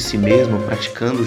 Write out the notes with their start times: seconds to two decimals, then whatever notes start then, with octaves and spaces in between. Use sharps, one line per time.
0.23 D5
0.30 C5
0.37 F4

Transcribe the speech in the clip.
si mesmo praticando